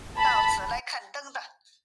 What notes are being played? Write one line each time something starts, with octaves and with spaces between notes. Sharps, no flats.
A5 B5